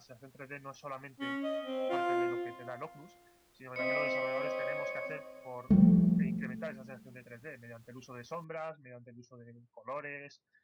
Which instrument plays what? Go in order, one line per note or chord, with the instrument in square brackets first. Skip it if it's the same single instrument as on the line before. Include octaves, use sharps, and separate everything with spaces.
[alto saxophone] C#4
D#5
C4
F4
[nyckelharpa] C4 [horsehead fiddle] D#5 E5 [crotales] C#7
[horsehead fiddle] C#5 D#5
[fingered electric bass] F3 G3 A3